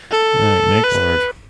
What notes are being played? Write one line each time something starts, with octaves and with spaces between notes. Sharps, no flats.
A4
B4